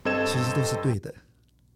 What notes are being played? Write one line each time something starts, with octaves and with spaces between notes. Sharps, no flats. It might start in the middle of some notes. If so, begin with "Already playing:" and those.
G2 C4 A4 D#5 G#6 E7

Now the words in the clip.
其实都是对的。